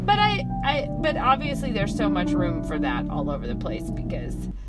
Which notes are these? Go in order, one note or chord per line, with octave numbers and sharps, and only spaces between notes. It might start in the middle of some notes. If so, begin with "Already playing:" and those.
Already playing: B2 F#3
B2 G5
B2
C#3 G5
D2
D5
D2
E4
D2
A1
A1
G2
A1
F#3 D4
B1
D4
B2 E4
B1
F#3 D4
D2 D4
D2
D2
B1
E3
B1
B1
F#3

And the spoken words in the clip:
but I, I, but obviously there's so much room for that all over the place because